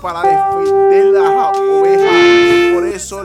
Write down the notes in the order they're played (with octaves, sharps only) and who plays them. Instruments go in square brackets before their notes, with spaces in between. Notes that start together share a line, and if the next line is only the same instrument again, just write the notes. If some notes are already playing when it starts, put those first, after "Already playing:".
[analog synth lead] G4
[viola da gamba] F4 A4